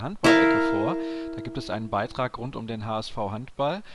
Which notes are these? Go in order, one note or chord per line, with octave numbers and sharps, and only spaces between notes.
E4 A#4 F5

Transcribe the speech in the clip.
Handballecke vor. Da gibt es einen Beitrag rund um den HSV Handball.